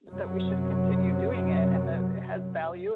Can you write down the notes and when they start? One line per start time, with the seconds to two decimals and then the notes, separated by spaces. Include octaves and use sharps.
0.10 F#2 C3 F#3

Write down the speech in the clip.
that we should continue doing it and that it has value